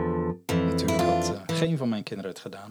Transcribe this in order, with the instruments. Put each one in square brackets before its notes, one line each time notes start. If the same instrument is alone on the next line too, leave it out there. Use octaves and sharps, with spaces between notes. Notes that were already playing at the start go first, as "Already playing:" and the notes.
Already playing: [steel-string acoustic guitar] E2 D3 F3
F2 E3
E4
D4 F4
E3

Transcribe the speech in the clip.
Natuurlijk had geen van mijn kinderen het gedaan.